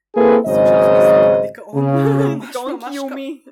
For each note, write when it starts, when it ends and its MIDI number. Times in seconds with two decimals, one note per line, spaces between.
0.15 0.37 58
0.15 0.37 60
0.15 0.37 64
0.15 0.37 68
0.15 0.37 69
0.15 0.37 71
0.45 1.48 32
0.45 1.48 44
0.45 1.48 49
0.45 1.48 54
0.45 1.48 72
0.45 1.48 75
1.74 2.32 49